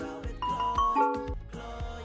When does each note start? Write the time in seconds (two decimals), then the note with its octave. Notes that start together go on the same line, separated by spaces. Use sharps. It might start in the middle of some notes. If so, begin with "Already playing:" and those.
Already playing: C#4 E4 G#4 B4
0.42 B5
0.60 B5
0.78 C#6
0.95 C#4 G#4 B4 A5